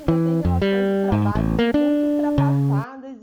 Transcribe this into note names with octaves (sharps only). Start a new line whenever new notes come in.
E3
F2
G3
G#2
A1
A#3
D4
C#3